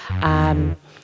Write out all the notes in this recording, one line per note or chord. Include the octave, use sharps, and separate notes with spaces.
F#2
E2